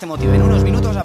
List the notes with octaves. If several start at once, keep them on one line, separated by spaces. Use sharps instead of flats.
C2 G2